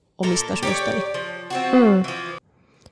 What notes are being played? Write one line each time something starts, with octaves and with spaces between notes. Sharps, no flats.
A#2 A4 A#4 A#5
G4 C#5 D5
F3
C4 F4 F#4
E3 F3